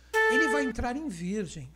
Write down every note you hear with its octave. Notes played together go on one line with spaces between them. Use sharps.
A4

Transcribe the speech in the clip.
ele vai entrar em Virgem.